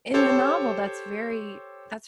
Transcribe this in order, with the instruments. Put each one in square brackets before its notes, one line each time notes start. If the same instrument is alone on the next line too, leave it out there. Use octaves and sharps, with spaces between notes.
[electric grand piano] G4 A4 C5 C#5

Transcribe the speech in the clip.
in the novel that's very that's